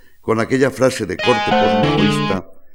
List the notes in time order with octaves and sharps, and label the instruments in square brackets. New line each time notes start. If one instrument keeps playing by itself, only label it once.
[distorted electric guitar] D#5 G#5
[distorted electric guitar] A3 [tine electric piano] C5 F#5
[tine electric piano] D3 [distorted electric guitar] E3
[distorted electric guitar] G#3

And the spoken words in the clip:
con aquella frase de corte posmaoísta